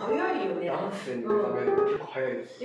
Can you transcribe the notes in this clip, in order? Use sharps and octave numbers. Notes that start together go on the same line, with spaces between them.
A4
G#4
G4
G#4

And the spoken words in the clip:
早いよね。ダンスに目覚めるの結構早いです。